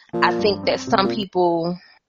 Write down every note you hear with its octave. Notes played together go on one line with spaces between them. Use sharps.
A#2 F3
G2
C4
C3
A#2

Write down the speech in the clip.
I think that some people